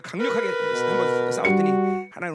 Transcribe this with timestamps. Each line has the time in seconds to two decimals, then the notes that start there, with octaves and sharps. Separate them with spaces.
0.20 A#4 B4
0.73 B2
1.45 G3 F#4 C#7